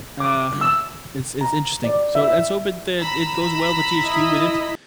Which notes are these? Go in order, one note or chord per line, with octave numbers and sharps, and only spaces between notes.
D6
E6
A#5
D5
E5
A#5 B5 E6
E4 D#5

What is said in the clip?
uh, it's it's interesting. So let's hope it that it goes well for THQ with it.